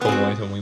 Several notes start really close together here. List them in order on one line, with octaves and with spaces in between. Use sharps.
B3 G#4 C4 F#4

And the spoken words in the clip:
como eso, muy